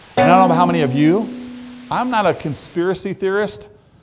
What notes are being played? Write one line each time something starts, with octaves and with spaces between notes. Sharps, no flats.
B3 C#4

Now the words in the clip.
And I don't know how many of you. I'm not a conspiracy theorist,